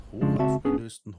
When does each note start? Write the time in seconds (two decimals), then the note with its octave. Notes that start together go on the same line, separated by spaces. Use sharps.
0.21 F2 C#3 F3 G#3 D4
0.39 C#2 C4 F#4 E5 A5
0.65 B3 C#4 D4 G#4